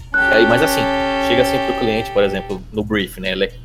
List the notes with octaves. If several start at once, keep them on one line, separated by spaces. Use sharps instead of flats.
C#4 G4 A4 F#6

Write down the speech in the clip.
E aí, mas assim, chega assim pro cliente, por exemplo, no brief, né?